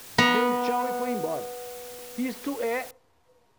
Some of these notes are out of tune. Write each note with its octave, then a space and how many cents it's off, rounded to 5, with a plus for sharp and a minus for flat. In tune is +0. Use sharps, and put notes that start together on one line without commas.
B3 -10 A#5 +25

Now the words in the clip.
deu tchau e foi embora. Isto é